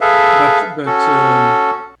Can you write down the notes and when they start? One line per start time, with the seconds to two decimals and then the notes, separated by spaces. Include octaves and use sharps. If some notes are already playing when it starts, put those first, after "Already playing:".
0.01 G#4 A4 B4 E5 F5
0.86 C#4 F#4 A4